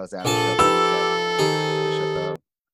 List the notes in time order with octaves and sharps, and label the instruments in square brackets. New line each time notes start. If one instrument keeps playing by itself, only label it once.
[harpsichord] A#1 G#5 A5 [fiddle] A4
[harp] F3 D#4 B4 [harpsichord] G4 [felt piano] E6
[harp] D#3 G4 C5 [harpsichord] G#4